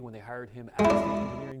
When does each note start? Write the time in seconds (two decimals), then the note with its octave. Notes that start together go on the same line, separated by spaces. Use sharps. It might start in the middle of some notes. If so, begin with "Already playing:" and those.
0.79 G#3
0.85 E4
0.90 D4